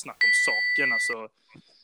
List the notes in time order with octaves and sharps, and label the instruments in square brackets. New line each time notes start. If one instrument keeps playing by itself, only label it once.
[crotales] B6